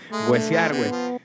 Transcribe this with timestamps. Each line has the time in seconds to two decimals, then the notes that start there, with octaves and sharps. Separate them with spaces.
0.12 G#3 A3
0.32 D3
0.52 F3
0.71 D3 B3
0.91 F3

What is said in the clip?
huesear, güey.